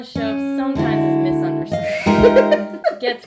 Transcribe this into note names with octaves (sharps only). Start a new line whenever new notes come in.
C#4
D3 G#3 E4 F#4
D#5 F5
G#3 D#4 F4 G4 A#4 E5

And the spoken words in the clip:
the show sometimes is misunderstood. Gets